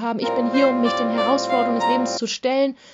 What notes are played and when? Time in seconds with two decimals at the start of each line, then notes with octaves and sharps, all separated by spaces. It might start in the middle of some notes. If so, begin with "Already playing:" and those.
0.22 A2 G3 C4 F4 A#4
0.54 C5
0.85 D5
1.17 D5
1.49 F5
1.80 A#5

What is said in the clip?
haben, ich bin hier, um mich den Herausforderungen des Lebens zu stellen,